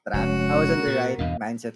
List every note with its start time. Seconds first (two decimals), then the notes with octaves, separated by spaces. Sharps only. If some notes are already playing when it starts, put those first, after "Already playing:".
0.13 F1 G#3 C#4 F#4 C#5
0.69 A#3 A#4 F#5
0.87 A#2
1.18 E2 G2 B2 D#5 F5